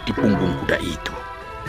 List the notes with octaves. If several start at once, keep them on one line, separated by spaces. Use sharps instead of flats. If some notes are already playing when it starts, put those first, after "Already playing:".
C#3 B4
C#2